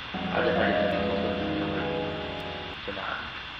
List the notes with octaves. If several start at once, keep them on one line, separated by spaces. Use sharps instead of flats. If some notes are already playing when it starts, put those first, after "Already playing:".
F2 F#4
B4 D#5
F2 D5 F5
D#5
D5 F5
G#3 B4 D#5
D#3
G#4 B4